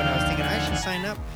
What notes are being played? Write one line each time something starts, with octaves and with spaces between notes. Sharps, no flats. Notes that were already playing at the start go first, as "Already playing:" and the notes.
Already playing: D#2 D3 F3 F5 G5
F#5 G#5
F#5 G#5
G#5 A#5
A5 B5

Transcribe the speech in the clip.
And I was thinking I should sign up.